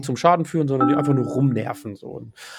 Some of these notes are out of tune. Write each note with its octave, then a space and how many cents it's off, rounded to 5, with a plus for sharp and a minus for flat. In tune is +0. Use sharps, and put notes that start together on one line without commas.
D4 -10 E6 +0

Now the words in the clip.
mhm. zum Schaden führen, sondern die einfach nur rumnerven, so. Und,